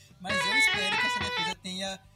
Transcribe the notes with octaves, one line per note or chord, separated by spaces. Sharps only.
C#5
B4
A4
F#4
G#4
A4
B4
B4
A4